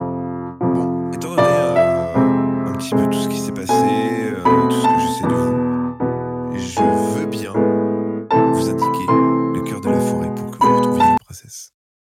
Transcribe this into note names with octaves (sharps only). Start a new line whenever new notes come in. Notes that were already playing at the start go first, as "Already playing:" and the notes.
Already playing: F2 C3 F3
F2 C3 F3
F2 C3 F3 D5
E5
F2 C3 G#3 C4
F2 C3 G#3 C4
B2 A3 C4 G#5
B2 A3 C4 B5
A5
E2 B2 B3
E2 B2 B3
A2 G#3 B3 G#5
A2 G#3 B3
C3 E3 A3 C4 A5
B5
C3 E3 A3 C4 C6
B2 G#3 B3
B2 G#3 B3 B5
A5